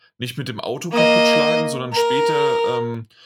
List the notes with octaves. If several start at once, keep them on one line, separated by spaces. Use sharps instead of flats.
A#3 D#5
A#4